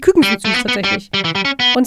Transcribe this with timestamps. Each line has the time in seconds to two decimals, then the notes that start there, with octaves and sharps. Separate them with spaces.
0.23 G3
0.45 A3
0.54 B3
0.68 B3
0.84 G3
1.14 G3
1.25 E3
1.35 G3
1.45 C#4
1.60 B3